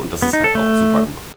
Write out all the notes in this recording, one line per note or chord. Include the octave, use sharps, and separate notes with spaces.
B3
D#4
A4
A3